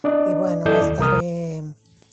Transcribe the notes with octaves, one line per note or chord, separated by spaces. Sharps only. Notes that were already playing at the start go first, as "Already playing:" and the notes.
D4 D5 D#5
F#2 E4 A4 D5 D#5 G6
D#2
C2 A#4 D#6 F6